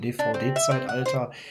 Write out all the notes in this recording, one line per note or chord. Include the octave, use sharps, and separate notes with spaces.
D4
C4
E5
C4
F#5
C5